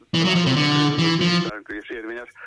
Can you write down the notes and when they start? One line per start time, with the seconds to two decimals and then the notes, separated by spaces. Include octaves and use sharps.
0.14 E3
0.25 F#3
0.35 F3
0.46 C3
0.57 D3
0.98 E3
1.21 F3